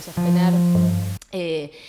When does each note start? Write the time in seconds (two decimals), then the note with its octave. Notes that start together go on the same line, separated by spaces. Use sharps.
0.17 F3
0.75 G2